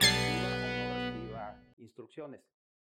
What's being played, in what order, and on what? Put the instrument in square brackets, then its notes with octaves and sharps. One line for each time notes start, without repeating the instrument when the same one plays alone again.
[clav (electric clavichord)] B1 G3 A4 [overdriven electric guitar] B3 [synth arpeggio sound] G#6 A6 C7